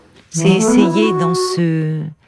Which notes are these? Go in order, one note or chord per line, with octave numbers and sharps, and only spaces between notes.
E3
F#3
A3
B3
E4
E4
F#4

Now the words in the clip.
C'est essayer dans ce,